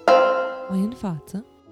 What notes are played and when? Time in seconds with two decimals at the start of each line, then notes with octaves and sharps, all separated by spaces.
0.08 C4 F5